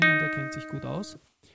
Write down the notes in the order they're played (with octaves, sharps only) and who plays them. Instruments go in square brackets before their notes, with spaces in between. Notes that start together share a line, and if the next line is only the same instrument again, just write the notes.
[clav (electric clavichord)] D#4